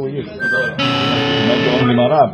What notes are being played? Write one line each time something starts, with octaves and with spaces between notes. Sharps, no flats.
G6
B2 C#4 E6
A4